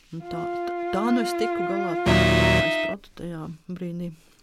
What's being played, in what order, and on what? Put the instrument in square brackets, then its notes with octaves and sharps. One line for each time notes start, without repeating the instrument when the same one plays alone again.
[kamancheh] F4
[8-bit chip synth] D#2 A#2 F#3 [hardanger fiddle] D#4 E5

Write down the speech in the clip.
Un tā, tā nu es tiku galā tā, tā kā es pratu tajā brīdī.